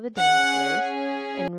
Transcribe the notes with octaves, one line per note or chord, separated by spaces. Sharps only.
C#4 G#4 F#5